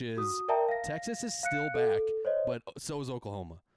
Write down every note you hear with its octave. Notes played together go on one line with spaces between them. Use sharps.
F#4 D#6
A#4 D5 E5 G5 A5 A#5
F5 A#6
F5 F#6 C#7
A4
C5 C#5 D#5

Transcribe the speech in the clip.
is Texas is still back, but so is Oklahoma.